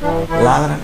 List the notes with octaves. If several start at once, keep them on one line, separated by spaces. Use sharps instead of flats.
G2 E3 D4
E3 E4